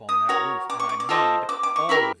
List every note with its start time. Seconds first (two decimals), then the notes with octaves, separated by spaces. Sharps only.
0.09 D#6
0.29 F#4 A#4 C#5
0.70 D6
0.80 C#6
0.89 D6
1.00 D6
1.09 F4 A4 C5 D#5
1.49 D6
1.63 D6
1.76 C#6
1.89 E4 G4 A#4 B5